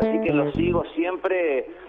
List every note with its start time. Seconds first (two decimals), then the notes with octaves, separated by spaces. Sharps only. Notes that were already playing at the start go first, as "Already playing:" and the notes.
0.02 A3
0.28 D3
0.55 F#1